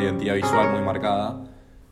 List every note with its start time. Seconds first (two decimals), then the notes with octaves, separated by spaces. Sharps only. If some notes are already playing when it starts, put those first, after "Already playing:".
Already playing: C#3 G3 C4 G4
0.42 C3 G3 C#4 G#4
0.53 A#4
0.63 C#5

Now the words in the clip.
identidad visual muy marcada